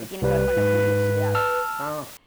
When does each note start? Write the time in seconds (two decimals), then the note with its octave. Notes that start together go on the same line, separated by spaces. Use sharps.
0.22 C2 G3 B4
0.57 G#2
1.35 A5 E6 F6